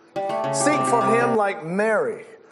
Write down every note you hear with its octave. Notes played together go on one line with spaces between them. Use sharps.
G3
A3
C#3
G4
C3
G4
C3
G3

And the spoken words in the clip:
Seek for him like Mary